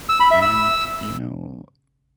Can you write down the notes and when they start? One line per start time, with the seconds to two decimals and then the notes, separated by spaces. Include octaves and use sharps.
0.09 E6
0.20 B5
0.31 E5
0.42 E6